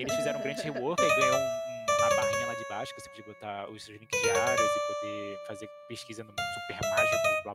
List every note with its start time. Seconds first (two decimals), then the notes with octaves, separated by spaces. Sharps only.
0.09 E5
0.98 D5
1.09 D#5
1.21 D5
1.33 E5
1.88 D5
1.99 D5
2.11 C#5
2.22 C#5
2.33 C#5
4.13 B4
4.24 A#4
4.35 C#5
4.47 C#5
4.58 D5
6.38 F5
6.83 E5
6.97 D#5
7.12 E5
7.24 D#5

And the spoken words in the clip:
eles fizeram um grande rework e ganhou um- um- a barrinha lá de baixo, que você podia botar os seus links diários e poder fazer pesquisa no super mágico, blá